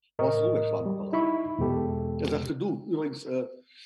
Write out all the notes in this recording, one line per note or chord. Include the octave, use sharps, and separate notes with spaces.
A2 A#4 D#5 C#6
G3
D#4 E4 B5 C#6
E2 B2 G#3 G4 A4